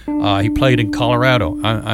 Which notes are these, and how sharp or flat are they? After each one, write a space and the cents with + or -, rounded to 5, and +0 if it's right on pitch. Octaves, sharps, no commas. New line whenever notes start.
D4 +15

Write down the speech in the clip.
Uh, he played in Colorado. I,